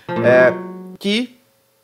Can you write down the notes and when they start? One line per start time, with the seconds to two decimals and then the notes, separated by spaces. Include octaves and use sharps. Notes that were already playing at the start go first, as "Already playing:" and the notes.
0.09 F3
0.16 A#2
0.24 G#2
0.31 F3
0.39 F#3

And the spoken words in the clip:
é, que